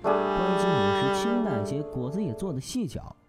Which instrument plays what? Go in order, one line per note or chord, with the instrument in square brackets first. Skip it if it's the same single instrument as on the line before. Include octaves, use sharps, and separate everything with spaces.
[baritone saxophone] G3 [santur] A3 D4 G#4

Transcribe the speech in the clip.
关西饮食清淡些，果子也做得细巧。